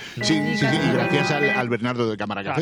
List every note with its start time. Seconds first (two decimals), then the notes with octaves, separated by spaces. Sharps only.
0.21 G#3 B6
0.62 G6
0.67 D#3
0.76 E3
0.84 F3
0.93 F#3
1.01 G3 D#7
1.43 G#3 B6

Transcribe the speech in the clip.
Sí, Sí, sí, sí, casi y gracias al, al Bernardo de Cámara Café.